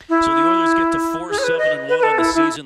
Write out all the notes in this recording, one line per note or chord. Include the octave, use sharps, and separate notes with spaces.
E4
G#4
C#5
B4
D#5
B4
B4
A4
E4
E4